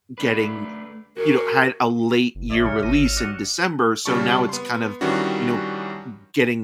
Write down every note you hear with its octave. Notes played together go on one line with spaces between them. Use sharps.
A3 D4 B4
F#4 G#4 A#4 C#5
F#1
A#1 C#5 D5 E5
C3 F6 G6 C#7
G#1 A#6 D#7
E7 F7
F#4 D5 F#6 A#6 C#7
C#3 G3 A5 C#6
B3 C6
D#3 E3 G3 C#4 D4 F#4